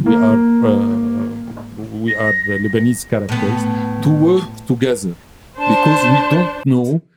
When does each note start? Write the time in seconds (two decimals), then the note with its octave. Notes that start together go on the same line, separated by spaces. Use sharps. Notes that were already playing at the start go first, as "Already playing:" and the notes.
0.06 A#3
2.08 A#6
3.29 A2 B3
5.58 D4 C5 A5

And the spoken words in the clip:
we are uh, we are Lebanese characters, to work together because we don't know